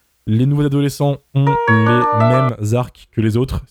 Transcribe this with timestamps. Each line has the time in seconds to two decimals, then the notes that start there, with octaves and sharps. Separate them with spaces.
1.47 A#4
1.67 C#5
1.86 D4
2.02 D4
2.20 E5
2.33 D6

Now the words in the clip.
Les nouveaux adolescents ont les mêmes arcs que les autres.